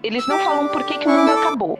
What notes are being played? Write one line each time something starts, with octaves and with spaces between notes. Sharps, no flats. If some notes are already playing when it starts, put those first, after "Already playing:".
E6
G4 D6
D4
G4
D4
E4 C#6
D6
A4 E6
D6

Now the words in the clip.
Eles não falam por que, que o mundo acabou.